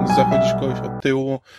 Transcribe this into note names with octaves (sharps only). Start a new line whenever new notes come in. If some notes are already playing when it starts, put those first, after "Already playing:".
Already playing: B1 B2 G3
G#5
E5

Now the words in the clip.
zachodzisz kogoś od tyłu,